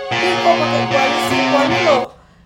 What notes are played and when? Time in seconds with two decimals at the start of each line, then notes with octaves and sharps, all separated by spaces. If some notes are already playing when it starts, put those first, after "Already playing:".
Already playing: G#4 C#5 F#5
0.12 A#2
0.91 A#2
1.30 C3
1.71 A#2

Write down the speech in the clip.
ih kok pakai kuali sih? Kuali loh